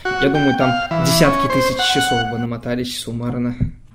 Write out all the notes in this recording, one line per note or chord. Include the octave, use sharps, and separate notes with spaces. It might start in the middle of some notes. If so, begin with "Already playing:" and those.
F#4
G5
F5
E3
C#4
C5
F#5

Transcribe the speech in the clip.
я думаю, там десятки тысяч часов бы намотались суммарно.